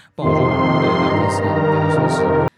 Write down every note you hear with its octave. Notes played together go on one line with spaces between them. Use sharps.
F2 C3 D#3 C6
G2 D#3 A#5
A#4
F2 C3 D#3